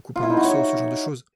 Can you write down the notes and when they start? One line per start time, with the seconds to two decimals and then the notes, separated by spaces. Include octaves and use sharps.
0.16 F4
0.23 E4
0.30 D#4
0.37 F#4
0.44 C#5